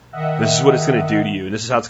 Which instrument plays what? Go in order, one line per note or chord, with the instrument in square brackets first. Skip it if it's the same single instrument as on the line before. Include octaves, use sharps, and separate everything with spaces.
[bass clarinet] D#3 [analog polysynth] D#5 E5 F#5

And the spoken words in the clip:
And this is what it's going to do to you, and this is how it's